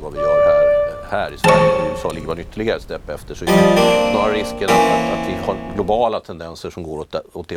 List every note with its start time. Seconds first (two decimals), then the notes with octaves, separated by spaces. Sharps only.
0.17 D5
1.44 G#4 C5 C#5 A5 C#6
3.47 F3 G3 D#5 D#6
3.77 A#3 C4 D4
4.68 E3 A#3 C4 C#4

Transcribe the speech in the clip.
vad vi gör här, här i Sverige. Och i USA ligger man ytterligare ett snäpp efter. Så är ju snarare risken att, att, att vi har globala tendenser som går åt det, åt det